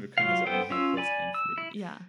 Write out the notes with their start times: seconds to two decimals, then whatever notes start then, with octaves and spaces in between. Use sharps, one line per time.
0.18 F#3 F4 F5
0.47 B3 A4 C5 G5
0.70 C#4 F4 E6
0.97 D5 G#5 B5
1.34 E6
1.58 E4